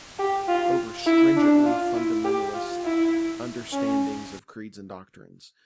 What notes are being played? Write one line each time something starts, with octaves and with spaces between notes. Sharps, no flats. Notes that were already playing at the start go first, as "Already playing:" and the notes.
G4
F4
E4
D4
F4
E4
G4
F4
E4
C#4